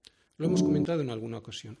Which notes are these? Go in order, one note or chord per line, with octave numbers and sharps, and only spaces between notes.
F#2 D3 F#3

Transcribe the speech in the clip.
Lo hemos comentado en alguna ocasión.